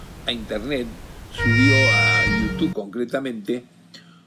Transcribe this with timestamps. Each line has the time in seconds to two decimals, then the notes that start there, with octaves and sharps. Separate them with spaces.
1.39 A2 D3 A#4
2.26 C#3 F#3